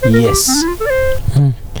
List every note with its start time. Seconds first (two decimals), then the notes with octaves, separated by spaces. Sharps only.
0.03 C5
0.13 A#4
0.25 G4
0.48 C4
0.55 D4
0.62 E4
0.68 F4
0.80 A4
0.86 D5
0.90 C5